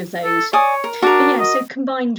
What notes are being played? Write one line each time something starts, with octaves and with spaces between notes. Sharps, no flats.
A4
C#5 D5 G#5 D#6
A#4
D4 F#4 A#4
D#5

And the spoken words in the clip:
of those. But yeah, so combined